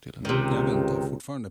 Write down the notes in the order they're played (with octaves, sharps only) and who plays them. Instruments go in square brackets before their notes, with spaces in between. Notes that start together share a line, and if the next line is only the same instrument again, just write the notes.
[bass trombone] C#2 [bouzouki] C3 D#3